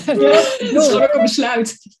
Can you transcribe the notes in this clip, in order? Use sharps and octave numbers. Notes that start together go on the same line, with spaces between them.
G#4
G#4
E5
D5
E5